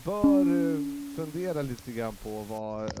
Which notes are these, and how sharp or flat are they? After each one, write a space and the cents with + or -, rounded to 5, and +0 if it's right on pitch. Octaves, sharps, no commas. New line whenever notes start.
C#4 +40